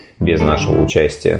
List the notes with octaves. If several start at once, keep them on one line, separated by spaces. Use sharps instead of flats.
G2
G2 A4
G4
D3
E4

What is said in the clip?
без нашего участия.